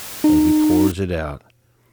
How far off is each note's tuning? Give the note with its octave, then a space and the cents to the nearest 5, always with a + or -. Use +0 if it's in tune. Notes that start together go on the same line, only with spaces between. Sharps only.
D#4 -25